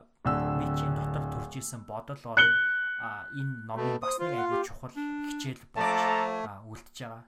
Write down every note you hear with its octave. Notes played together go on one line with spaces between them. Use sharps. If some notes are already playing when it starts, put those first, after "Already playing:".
D1 D3 E6
F#6 C#7 G7
B2 A3
C5 D#6
F4 C5
F#5
G4
D4
F2 A3 A#3 A4 D5 A5 A#5